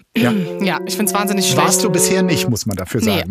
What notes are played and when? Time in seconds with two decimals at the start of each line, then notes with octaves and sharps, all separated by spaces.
0.15 F3 A4
0.45 F3
0.61 F4
0.76 F#3
1.07 F5
1.51 C5
1.97 A4